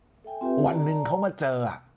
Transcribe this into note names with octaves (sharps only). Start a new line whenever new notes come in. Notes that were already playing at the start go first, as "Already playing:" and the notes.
A4 E5 G5 G#5
C4 F4 G4 B4 E5
D5 A5 A#5